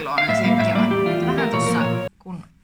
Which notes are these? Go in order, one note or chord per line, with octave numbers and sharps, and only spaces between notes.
F5
A2 E5
G3 A#3 F5
A2 E5
G3 A#3 D5
E2 G4
E3 A3 F4
E2 G4
E3 A3 A#4
A#2 C#5
F3 A#3 A#4
A#2 C#5